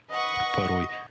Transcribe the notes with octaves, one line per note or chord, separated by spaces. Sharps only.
B4 D#5 F#5 C#6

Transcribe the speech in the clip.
Порой